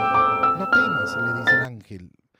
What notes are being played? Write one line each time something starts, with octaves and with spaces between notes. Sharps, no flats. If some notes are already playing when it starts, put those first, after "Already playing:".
Already playing: G5 D6 E6
D6
E6
F6
A6